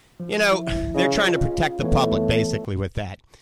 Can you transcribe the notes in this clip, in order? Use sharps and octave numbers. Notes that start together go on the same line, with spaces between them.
F3
E4
C#3 D#5
F4
E3 A3 B3 C#5